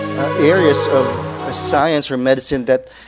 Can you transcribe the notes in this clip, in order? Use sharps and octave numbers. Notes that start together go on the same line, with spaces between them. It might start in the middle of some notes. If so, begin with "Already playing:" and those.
Already playing: G#2 D#3 C#5
B4
G#4
A#4
F#2 D#3
F#4